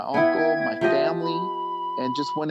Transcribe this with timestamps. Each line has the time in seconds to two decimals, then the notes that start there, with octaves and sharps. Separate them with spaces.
0.14 B3 E4 E5 G5 G#6
0.81 F3 G4 D#5 E5
1.23 B5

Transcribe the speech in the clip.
uncle, my family, and just went